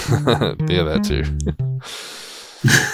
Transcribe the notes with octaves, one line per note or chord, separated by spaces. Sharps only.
D3
D#3
G#3
D2
C3